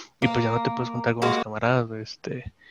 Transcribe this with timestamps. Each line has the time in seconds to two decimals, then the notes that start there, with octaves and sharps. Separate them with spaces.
0.22 A#3
1.22 G#3 A#3 F#4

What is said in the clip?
y pues ya no te puedes juntar con los camaradas, güey, este,